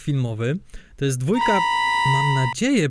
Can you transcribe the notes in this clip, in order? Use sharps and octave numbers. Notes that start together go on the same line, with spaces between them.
A#5 B5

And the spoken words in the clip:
filmowy. To jest dwójka Mam nadzieję,